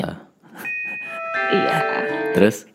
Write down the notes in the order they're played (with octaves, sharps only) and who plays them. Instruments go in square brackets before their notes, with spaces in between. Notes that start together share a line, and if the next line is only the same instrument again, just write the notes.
[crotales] A#6 D#7
[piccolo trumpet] E5
[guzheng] B3 C4 [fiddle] G4 [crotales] G6 A6 C7
[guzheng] G3 A3
[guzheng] F#2 D3 F3 [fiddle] D#4 E4